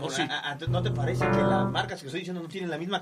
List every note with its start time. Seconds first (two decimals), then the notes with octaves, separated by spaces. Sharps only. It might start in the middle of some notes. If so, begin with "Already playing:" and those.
0.67 F1 B2
1.21 D3 F#3 G3 F4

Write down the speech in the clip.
¿o sí? ¿A- a- ¿No te parece que las marcas que estoy diciendo no tienen la misma